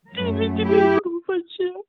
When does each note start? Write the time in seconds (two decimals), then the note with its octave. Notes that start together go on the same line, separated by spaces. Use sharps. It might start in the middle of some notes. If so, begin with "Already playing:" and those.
0.14 F#2 F#3 A3
0.63 E4 G4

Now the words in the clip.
nimic, nimic nu făcea,